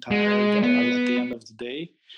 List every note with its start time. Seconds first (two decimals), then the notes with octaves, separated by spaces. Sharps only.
0.11 G#3
0.63 B3